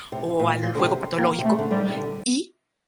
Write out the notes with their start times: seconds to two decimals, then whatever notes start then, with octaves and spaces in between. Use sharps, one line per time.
0.12 C3
0.39 A#2
0.63 A#2
0.75 D3
0.79 C3
1.18 D#3 A#3
1.39 C3
1.44 A3
1.59 D3
1.71 D3 G3
1.78 D#3
1.88 C3
1.97 D3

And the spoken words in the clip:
o al juego patológico y